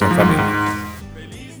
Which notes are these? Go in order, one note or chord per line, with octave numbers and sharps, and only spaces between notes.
G#2
F3
G#2
D#3
G#2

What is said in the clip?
en familia. Feliz